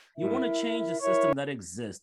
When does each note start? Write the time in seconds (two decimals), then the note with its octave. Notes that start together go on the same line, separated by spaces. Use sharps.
0.18 E4 A#4 E5
1.01 E4 A#4 C#5 E5